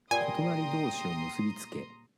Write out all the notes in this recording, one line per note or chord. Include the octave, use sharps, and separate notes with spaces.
A#2 G3 G5 G#5 A#5 C6 D#6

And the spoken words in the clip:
異なり同士を結びつけ